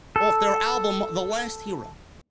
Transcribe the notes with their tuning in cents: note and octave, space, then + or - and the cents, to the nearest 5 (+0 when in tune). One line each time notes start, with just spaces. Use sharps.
A4 +0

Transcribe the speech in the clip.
off their album The Last Hero.